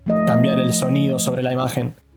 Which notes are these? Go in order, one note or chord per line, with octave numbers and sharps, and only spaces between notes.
F3 A3 D#5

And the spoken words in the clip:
cambiar el sonido sobre la imagen.